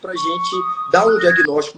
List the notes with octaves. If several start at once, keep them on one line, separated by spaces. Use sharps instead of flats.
C#6
D#6
D#6
F#6
A#6
G#6